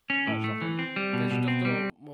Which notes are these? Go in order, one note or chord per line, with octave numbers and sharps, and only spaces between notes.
C#4
A2
A3
E3
C4
G3
B2
B2
C4
G3